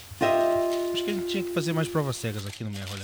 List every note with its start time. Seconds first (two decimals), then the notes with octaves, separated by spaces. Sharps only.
0.21 F4 G4 D#5 E5